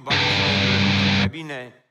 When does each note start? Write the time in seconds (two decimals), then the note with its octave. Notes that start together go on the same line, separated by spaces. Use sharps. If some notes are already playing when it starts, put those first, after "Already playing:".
0.11 C#2 G2